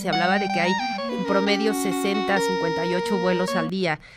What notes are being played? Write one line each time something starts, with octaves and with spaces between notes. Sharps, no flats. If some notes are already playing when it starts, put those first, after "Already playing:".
Already playing: G3
F#5
G5
G5
A#5
B3 G5
A#3
G3
A#3 C#5
B4
C#4 A#4
G4
F#4
F#4
F#4
A#4
A#3
F#3
A#3 C#5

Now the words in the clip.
Se hablaba de que hay en promedio 60 a 58 vuelos al día